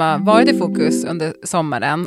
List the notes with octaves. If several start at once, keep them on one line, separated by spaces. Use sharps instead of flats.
G3
B3 E4 G4 C5
G3
B3 E4 G4 C5